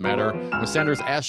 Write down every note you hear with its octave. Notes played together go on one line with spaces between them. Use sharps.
B1 B3 A#5 D7
G#3 C5 C#5 E5
F3 B3
G#1 C#2 G#5 E6 F6 E7
D3 G3 F6 C7
G5 B5 D#7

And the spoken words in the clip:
matter. When Sanders asked